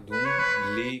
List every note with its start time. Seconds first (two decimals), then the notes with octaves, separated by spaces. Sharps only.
0.12 B4
0.25 C#5
0.39 B4